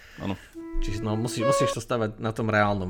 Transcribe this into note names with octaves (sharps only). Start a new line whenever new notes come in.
E4
C#5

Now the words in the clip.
Áno. Čiže no, musíš, musíš to stavať na tom reálnom.